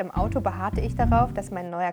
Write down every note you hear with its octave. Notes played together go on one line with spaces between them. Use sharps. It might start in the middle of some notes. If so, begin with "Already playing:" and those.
F#2 E4
B1 C#3
D#1 A#3
C3 D#4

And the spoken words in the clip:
im Auto beharrte ich darauf, dass mein neuer